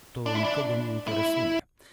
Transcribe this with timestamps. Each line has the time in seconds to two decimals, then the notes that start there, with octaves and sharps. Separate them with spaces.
0.26 D4
0.35 E4
0.44 D4
1.07 E4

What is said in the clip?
To nikogo nie interesuje.